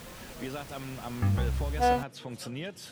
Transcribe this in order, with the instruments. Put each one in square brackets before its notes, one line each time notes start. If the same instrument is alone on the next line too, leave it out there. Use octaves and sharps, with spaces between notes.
[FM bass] G2
C2
[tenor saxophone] B3